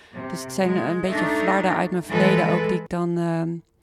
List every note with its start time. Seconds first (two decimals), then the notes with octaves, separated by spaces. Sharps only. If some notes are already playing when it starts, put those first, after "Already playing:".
0.12 C3
0.62 G#3
1.08 A3 D4 D#4
2.08 E3 G#3 A4 B4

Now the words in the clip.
Dus het zijn een beetje flarden uit mijn verleden ook die ik dan ehm,